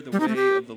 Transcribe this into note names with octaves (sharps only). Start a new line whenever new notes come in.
G3
D#4
A3
G4